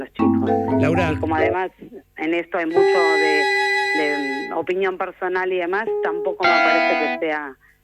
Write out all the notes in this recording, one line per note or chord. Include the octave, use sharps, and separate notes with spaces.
G2 A3 A#3 C4 E4 C#6
A4 B4 F5 G5
G#2 C4 G#4 E5
F2 B5
F#4 A4 C#5 E5 F5
G4 G#5 B6
G#4
B3 E4 F5 G5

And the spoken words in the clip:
los chicos. Laura. Y como además en esto hay mucho de, de mm, opinión personal y demás, tampoco me parece que sea